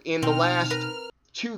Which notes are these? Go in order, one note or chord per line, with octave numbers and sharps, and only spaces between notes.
B2 C4 D#4 A5 F6
A#4 B4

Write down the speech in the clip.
in the last two